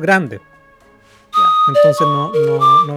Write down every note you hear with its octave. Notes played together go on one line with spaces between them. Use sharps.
D#6
D5
C#6
A#4
D6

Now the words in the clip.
grandes. Entonces no, no, no